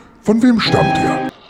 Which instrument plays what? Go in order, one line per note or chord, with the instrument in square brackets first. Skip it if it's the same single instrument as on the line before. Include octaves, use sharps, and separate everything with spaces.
[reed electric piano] C#3 E3 [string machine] C4 D#4 G4 [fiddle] G5 G#5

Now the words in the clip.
Von wem stammt er?